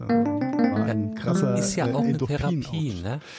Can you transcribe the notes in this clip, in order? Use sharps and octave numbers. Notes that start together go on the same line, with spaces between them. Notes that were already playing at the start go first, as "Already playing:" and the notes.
A#3
D4
C4
D4
A#3
C4
A3
F3
G3
C4
A#3